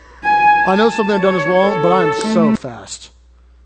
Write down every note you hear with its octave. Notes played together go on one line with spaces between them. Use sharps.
G#5
A5
C#5
A4
A3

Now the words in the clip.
I know something I've done is wrong, but I am so fast